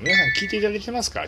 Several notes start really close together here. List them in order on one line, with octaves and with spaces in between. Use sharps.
B6 C#7 A6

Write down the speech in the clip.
皆さん聞いていただいてますか？